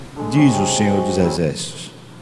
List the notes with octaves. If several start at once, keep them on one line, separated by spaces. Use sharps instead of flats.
D3 G#3
C3 C#5
C3 G#3 F#4 G#4
F#4 G#4
C#3 F#3 C4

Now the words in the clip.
diz o Senhor dos Exércitos.